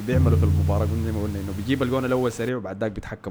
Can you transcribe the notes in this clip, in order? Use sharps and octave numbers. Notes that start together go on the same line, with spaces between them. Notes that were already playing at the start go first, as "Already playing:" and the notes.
F2 D3 F3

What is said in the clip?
بيعمله في المباراة قلنا زي ما قلنا إنه بيجيب الجون الأول سريع وبعد ذاك بيتحكم